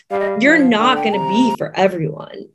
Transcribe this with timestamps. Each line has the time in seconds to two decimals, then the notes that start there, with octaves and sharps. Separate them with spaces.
0.11 G3 F5
0.20 D#5
0.28 F5
0.45 F3
0.79 D3 G5
0.96 G5
1.13 C3 A#5